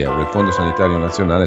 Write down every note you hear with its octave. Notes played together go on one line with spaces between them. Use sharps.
B3 D4 F4 E5
E5
B4 C5
B4
B3 F4 C5
B4
D5
E5
A3 E4 E5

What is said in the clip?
euro. Il Fondo Sanitario Nazionale,